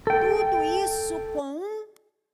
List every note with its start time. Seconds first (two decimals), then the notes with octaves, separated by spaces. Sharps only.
0.07 A4 G5